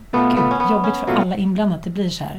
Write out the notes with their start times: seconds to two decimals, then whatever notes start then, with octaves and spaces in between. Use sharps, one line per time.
0.13 B2 A3 B3 F4 A4
0.37 B3
0.51 C#4
0.60 B3
0.84 C#4
1.07 B2 F#3 A3 F4